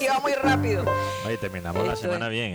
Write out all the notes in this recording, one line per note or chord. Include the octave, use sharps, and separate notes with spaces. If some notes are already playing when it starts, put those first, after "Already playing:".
Already playing: D5
G1 G2 D3
C5
A4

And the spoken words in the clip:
Iba muy rápido. Oye, terminamos la semana es- bien.